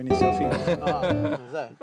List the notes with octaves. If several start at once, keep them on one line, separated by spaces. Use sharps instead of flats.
E2 G4
F#4
E2
D2
D2
D2
D2
A2 D4